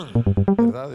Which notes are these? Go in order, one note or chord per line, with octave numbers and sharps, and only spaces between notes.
A#2
G2
G2
G3
A#3